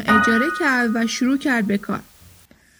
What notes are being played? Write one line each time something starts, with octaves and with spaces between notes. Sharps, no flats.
D#6 F#6 A#6